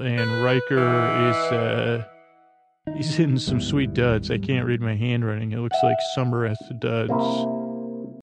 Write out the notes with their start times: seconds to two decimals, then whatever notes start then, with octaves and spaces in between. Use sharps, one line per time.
0.18 B4
0.77 E3 D#5 F#5
2.87 D#3 D#4
3.47 G1 D2 G#2 G3 B3 E4
4.09 D#2 G#2 D#3
4.37 G#2 F#3 G3
5.71 E5 F#5
7.09 C3 A#3 E4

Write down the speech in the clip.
And Riker is, uh, he's hitting some sweet duds. I can't read my handwriting. It looks like Summereth duds.